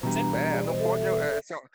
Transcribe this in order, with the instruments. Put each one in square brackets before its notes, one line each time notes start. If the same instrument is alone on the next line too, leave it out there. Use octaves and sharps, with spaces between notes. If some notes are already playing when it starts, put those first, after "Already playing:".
[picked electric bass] B2 E3 G3 [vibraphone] B3 D4 A#5
[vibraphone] D5
C5 D#5
A4 E5